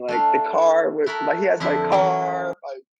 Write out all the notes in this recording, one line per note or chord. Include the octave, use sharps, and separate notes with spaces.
A3 D4 F5
E4 F#4 A4 A#4 B5
F2 D3 E4 G4 B4
E3 F#3 A#3 C#4